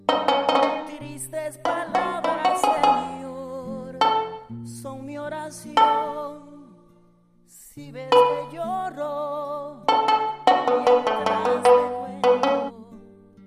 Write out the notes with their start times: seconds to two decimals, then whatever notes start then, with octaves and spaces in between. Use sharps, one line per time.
0.09 D#4
0.28 C#4
0.49 D#4
0.55 C#4
0.63 D#4
1.65 E4
1.95 F#4
2.24 E4
2.45 F#4
2.63 G#4
2.83 G#4
4.01 A4
5.77 A4
8.12 B4
9.88 A4
10.08 A4
10.47 F#4
10.67 B3
10.87 B3
11.07 A3
11.26 A3
11.45 B3
11.65 B3
12.24 B3
12.43 C#4